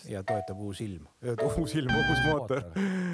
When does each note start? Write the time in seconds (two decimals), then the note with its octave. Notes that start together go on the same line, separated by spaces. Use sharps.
0.28 E5 F#5
1.38 A4 D5 E5
1.56 D#4
1.89 B1 A3 G5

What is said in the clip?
ja toetab uus ilm, uus ilm, uus, uus mootor, mootor.